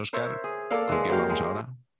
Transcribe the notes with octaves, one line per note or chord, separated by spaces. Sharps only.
A#4 C5 C#5 E5
G#4
A#3 A4 D5 F5
E3 G#3
F#3 A#3 G4 F5
G#3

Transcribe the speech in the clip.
Oscar, ¿con quién vamos ahora?